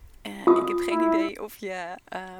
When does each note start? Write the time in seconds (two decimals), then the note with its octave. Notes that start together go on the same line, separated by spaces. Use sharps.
0.47 F4 D#6
0.91 E4